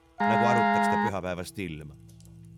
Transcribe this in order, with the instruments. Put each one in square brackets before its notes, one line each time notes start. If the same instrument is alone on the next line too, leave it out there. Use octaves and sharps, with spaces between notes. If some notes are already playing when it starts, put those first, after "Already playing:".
[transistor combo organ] G#3 A#5 [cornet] F5